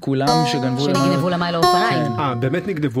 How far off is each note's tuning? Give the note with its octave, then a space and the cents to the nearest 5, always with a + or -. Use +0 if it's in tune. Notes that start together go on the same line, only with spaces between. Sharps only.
B3 -40
C#4 -10
F4 +45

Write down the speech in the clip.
כולם שגנבו שנגנבו למיילו אופניים. כן. אה, באמת נגנבו